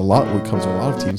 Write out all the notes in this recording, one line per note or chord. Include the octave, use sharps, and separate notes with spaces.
A2 D#5
F#3 A3 D#5
C5
B2 C#5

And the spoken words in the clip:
lot. What comes with a lot of team